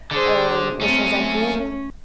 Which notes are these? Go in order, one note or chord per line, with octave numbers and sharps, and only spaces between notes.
D3 G#4 C5
F#3 A3 C4 C#4
A3
C#4